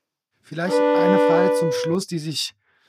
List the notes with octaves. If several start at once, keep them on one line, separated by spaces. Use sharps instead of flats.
D4 B4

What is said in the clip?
Vielleicht eine Frage zum Schluss, die sich